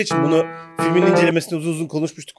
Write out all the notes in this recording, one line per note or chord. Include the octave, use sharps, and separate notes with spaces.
E3
E3
G3
F3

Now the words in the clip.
için bunu filmin incelemesinde uzun uzun konuşmuştuk.